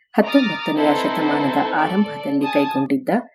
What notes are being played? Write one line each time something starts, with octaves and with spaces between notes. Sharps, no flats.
A#5 D6 D#6 F6 A6
C4 D#4 E4 A4 B4 C5
A4 D5
G#5 A5 D#6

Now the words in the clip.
ಹತ್ತೊಂಬತ್ತನೆಯ ಶತಮಾನದ ಆರಂಭದಲ್ಲಿ ಕೈಗೊಂಡಿದ್ದ